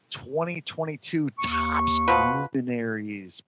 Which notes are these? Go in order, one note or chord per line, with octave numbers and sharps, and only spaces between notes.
D#2 A#3 C#6
B2 F3 B4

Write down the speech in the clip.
2022 Topps Luminaries